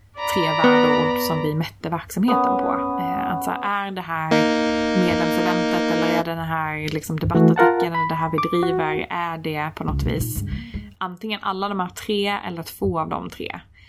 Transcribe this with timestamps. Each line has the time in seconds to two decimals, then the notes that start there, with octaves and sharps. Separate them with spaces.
0.19 D5 A#5 B5
0.64 B3
2.28 B3 C#4
4.31 A#3 D#4
7.35 E3 A3 F#4
7.56 F4 A#4 F#5 A5
7.95 B5
8.38 D6
8.63 F#4
9.88 C#2
10.02 B2 D#4
10.17 A#2 D#4
10.35 C#2 G2
10.51 G3 A#3
10.74 G#3